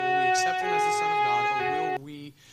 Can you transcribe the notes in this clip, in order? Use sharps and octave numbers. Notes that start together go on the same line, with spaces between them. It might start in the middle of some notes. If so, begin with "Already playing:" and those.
Already playing: F#4
G#4
F#4